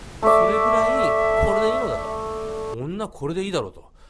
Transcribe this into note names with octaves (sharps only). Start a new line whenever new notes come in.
A3 D5 E5